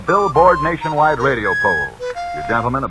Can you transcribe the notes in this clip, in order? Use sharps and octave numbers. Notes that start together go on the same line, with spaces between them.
D6
C6
A#5
A#5
A#4
G#6
B4
F5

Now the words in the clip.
Billboard nationwide radio poll. You gentlemen have